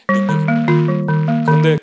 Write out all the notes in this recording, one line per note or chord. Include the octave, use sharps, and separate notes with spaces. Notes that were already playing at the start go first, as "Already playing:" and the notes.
G3
D#3
A#3
D#3 F4
G3
D#3
A#3
D#3